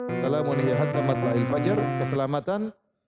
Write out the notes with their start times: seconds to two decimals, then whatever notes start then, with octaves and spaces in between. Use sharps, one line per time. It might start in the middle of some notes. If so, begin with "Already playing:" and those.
Already playing: B3
0.08 B2 F3
0.37 B3
0.51 D3
0.66 D4
0.73 D3
0.93 C3 F4
1.15 B2
1.22 C4
1.36 B2
1.50 D3
1.57 B2
1.78 C3 F4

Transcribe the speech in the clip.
Salamun hiya hatta matla'il fajar, keselamatan